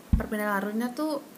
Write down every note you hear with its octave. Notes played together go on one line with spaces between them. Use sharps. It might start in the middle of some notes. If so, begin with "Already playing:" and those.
C#4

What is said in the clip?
perpindahan alurnya tuh